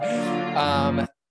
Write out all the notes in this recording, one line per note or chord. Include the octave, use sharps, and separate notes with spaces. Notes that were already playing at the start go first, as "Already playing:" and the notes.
Already playing: D5 F5
D3 F#3 A#3 F4
F#2 F3 A#3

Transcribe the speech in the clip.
um,